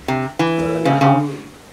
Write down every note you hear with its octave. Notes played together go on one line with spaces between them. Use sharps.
C3
E3
C#3
C#3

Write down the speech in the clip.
äh, da haben,